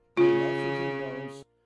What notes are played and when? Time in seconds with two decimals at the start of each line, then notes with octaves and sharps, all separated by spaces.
0.17 C#3 F4